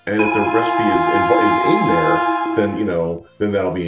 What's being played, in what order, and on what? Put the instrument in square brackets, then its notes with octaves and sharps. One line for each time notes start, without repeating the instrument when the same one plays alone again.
[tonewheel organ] E4 G#5 [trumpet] F4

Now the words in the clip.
And if the recipe is in, is in there then you know then that'll be